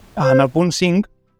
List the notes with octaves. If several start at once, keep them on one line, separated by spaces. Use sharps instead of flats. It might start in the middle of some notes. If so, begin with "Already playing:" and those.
C5